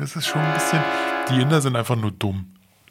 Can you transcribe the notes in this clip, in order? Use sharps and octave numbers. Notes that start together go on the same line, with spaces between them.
C#4 E4 F4 G#4 D5 F#5